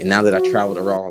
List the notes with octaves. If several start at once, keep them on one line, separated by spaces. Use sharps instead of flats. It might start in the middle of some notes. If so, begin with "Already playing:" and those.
Already playing: F3
F#4
F3